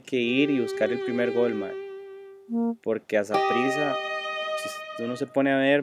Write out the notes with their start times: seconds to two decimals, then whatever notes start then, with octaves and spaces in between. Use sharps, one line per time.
0.25 G4
2.50 A#3
3.34 G4 D#5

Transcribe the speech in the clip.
que ir y buscar el primer gol, ma. Porque a Saprissa, si uno se pone a ver,